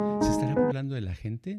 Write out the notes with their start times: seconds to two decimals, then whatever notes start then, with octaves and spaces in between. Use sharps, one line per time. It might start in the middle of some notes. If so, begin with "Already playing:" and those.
Already playing: G#3
0.21 D#4
0.56 B3